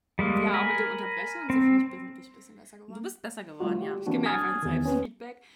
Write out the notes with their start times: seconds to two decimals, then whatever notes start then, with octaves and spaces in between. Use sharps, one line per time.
0.19 G3 G#3 A#3
0.54 A#4 G#5 B5
1.50 C4
3.60 G3 A3 F4 F#4
3.82 G4
4.06 E3 A#3 C4 D4 F#4
4.26 G#5 D#6 F6 G#6 A6
4.62 E2 D#3
4.85 C#4 B4